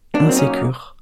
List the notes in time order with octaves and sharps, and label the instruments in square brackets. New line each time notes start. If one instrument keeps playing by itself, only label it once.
[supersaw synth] F#3 A#3 D#4 [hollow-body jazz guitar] D4
[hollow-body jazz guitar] C4
C#4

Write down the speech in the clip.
insécure.